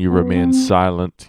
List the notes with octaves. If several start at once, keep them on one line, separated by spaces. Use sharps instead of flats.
B3
C4